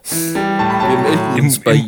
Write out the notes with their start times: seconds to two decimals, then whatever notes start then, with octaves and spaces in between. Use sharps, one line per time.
0.12 E3
0.35 G3
0.59 A2 A5
0.70 B5
0.80 F#3 A5
1.07 A2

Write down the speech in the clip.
Wir melden Im, uns bei im Ihnen.